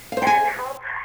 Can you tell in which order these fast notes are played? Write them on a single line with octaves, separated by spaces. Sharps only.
F5 C5 G5 G#5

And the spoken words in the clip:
and help